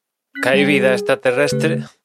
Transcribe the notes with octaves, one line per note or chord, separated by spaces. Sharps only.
C#4 F#6 B6
G3 G#4 C5 G5
G#4
B4 F#5
C#3 A3 G4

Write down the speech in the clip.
que hay vida extraterrestre,